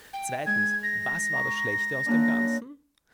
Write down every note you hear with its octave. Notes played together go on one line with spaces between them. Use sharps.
G5
G#3 G#6
A#6
A#5 C#6
F#2 A#3 D4